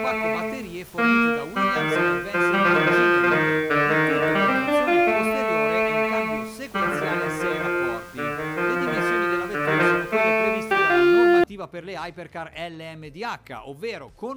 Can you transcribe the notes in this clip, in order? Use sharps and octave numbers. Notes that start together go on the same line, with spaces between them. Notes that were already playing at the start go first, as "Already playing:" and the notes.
Already playing: A3
A#3
G3
D#3
D#3
F3
F3
G3
F3
D#3
F3
F3
D#3
D3
D#3
D3
D#3
G3
C4
D4
F4
A3
A3
G3
F3
D3
D#3
F3
D#3
F3
D#3
F3
D3
D#3
F3
F3
D#3
F3
D3
D#3
F3
A3
G4
F4